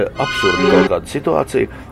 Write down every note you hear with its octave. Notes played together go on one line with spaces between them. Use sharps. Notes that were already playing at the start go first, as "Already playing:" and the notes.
C6 D#6 F#6
F#3 C#4 G4 G#4